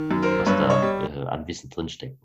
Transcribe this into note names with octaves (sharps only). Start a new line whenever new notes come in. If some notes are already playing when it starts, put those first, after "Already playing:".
Already playing: D#3
F#2
A#4 C5
G2 B4 C#5
C#5 D#5
G3